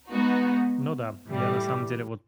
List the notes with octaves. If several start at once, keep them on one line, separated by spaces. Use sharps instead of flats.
G#3 B3 D#4 F#4
A2 E3 G3